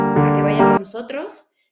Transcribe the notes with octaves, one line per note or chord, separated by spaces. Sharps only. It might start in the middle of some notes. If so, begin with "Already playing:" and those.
Already playing: D3 G3 A#3
D3
G3 A#3